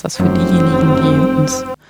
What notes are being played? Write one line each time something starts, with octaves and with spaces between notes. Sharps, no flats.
F1 F#2 F#3 C4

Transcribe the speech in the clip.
das für diejenigen, die uns